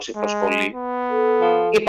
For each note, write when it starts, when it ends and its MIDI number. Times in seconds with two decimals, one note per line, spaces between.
0.16 0.67 56
0.74 1.66 59
1.10 1.75 69
1.41 1.70 53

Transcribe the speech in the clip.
σε προσβολή. Υπ'